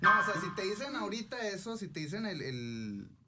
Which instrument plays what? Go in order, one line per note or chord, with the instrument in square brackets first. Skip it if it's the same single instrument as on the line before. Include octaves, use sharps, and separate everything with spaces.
[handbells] C6 C#6 D#6 F6 G6 A6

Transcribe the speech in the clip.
No, o sea, si te dicen ahorita eso, si te dicen el, el,